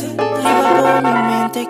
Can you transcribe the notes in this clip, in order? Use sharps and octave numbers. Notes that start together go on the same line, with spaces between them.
G#4 A4 D5
D5
B3 F#4
F4 C5 C6
F#5 G5
F5 B5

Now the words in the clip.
Riba por mi mente